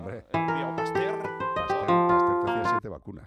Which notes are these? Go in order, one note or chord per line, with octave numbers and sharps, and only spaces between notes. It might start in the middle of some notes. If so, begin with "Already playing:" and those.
E3
A#4
A4
G4
B4
C5
D#5
G4
F3
F4
A#3
F4